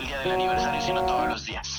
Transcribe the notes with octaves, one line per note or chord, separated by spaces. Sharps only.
F#3
A#3
F#3
D#4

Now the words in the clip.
el día del aniversario sino todos los días.